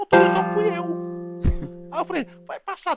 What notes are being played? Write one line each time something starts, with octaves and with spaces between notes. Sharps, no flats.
F3 G3 F4 C5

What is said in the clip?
autorizou fui eu. Aí eu falei, vai passar